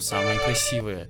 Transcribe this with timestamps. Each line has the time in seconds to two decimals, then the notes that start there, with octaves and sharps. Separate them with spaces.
0.12 A4 D5 F#5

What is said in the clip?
самые красивые.